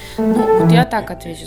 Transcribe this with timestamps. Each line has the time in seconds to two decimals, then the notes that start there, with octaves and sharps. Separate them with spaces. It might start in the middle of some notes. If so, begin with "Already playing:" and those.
0.18 A3
0.39 A4
0.60 E3